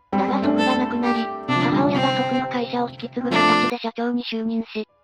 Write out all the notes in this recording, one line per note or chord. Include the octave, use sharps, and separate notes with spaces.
G3 C4
G3 C4
A3 D4
A4
G4
C3 D4
F3
D3
D3 G3
D3 G3
C3 C4
C4
F3 A3 D4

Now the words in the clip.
だが祖父が亡くなり、母親が祖父の会社を引き継ぐ形で社長に就任し、